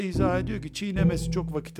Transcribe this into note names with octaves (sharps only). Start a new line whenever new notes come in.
G#1 E2 B2 C4 D#4
A1 B2 E3 D7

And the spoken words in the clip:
izah ediyor ki çiğnemesi çok vakit